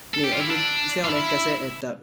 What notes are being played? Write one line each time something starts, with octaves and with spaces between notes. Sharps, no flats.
A4
G4
F4
E4
D4
F4
E4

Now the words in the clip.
niin että mit- se on ehkä se, että